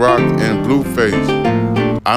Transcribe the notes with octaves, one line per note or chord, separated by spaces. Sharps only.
F4
D3 F3 A3 C4 D#4 G4
D#3 G3 D4
G2 F3 C4
D3 A3 C4 D#4 A4
G4
A2 F3 A#3 F4
A#2 A3 D4 G4